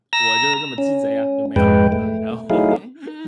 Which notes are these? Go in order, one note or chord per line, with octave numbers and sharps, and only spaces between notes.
A#5 E6 A#6
C#4
F2 G#2 G#3 B4 G5
A3
F#3 A3 D#4 E4 G#4 F5